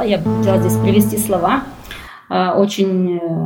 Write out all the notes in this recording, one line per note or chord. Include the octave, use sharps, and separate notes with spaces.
A2 A3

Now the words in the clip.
Я бы хотела здесь привести слова э, очень э,